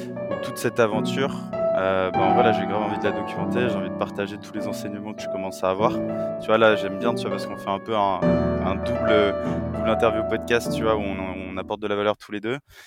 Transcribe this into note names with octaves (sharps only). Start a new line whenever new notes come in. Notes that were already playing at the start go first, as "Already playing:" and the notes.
Already playing: B2 F#3 A3 C#5
D5
C#5
B2 F#3 A3
E5
A2 F#3 A3 G5
F#5
E5
F#5
A5
A5
C#5
G2 E3 A3
C#5
D5
B2 A3 D5
E5
A2 E3 A3 C#5
D5
E5
D5
B2 G3
C#5
E2 B2 F#3 A3 D5
D5
E5
D5
E2 B2 A3
E5
F#5
E5
E2 D3 A3 D5